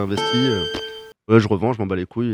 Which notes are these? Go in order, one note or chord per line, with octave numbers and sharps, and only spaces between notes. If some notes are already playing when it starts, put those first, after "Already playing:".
A4 G6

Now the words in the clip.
investi, euh, ouais, je revends, je m'en bats les couilles.